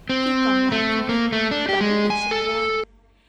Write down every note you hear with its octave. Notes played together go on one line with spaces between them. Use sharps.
C4
A3
A#3
A3
D4
G4
G#3
G#5
A4